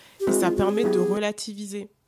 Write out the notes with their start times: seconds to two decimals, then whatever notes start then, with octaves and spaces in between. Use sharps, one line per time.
0.20 G4
0.27 G#3 C4 E4 F#4
0.41 F4
0.56 F#4
0.69 G#4
0.84 F#3 B3 E4 G4